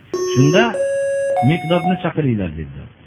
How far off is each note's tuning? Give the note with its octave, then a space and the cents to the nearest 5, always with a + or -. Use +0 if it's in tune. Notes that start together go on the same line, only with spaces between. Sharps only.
F#4 -20
C#5 -5
F#5 -30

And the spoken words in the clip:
Shunda miqdodni chaqiringlar dedilar